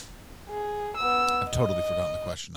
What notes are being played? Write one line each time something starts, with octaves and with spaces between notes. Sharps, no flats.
G#4
B3 E6
D#5